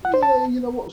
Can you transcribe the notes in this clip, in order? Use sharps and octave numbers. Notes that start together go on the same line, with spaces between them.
F#5
C5
A5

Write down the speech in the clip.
Yeah, you know what?